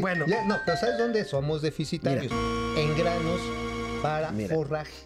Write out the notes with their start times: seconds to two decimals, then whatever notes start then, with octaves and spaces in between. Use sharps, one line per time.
0.15 A#6
0.32 A5
0.50 G6
0.67 F5
0.87 D5
0.99 A6
2.31 A1 A#3 C#6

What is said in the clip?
Bueno. ya, no, pero ¿sabes dónde somos deficitarios? En granos para Mira. forraje.